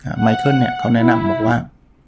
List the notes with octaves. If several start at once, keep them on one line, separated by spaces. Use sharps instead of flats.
F#5
E4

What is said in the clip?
ไมเคิลเนี่ยเขาแนะนำบอกว่า